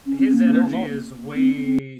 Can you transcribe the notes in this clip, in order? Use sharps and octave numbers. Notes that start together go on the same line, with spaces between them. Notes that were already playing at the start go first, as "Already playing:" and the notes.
C#4
C4
A#3
C4